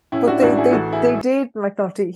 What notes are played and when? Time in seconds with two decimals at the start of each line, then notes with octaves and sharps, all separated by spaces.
0.12 A2 C#4 E4
0.27 D4 F#4
0.42 A1 D4 F#4
0.57 E4 G#4
0.72 E3 F#4 A4
0.92 E4 G#4